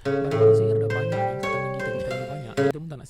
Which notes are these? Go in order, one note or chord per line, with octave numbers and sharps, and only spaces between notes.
C#3
A2
C5
G3
C#5
C5
F5
C#3